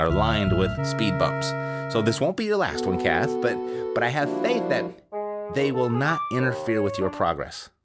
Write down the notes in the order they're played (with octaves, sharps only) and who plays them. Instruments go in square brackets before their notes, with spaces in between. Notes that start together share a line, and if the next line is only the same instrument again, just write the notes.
[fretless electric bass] D2 [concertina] E5 F6
[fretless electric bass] A1 F#2 A2
[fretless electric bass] C#3 [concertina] A#4 E5
[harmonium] B3 F#4 A4
F3 G3 A#3 D4 E4 F#4
[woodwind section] G#3
D#2
A4
G#4
D6
D#2
C#5
D4